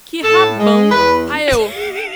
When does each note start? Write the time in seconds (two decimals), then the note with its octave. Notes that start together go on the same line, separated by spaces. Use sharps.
0.24 A2 A4
0.58 G#3
0.91 E2 B4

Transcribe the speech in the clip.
que rabão. Aí eu,